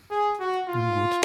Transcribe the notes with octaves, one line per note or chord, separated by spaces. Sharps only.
G#4
F#4
F4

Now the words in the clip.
Nun gut.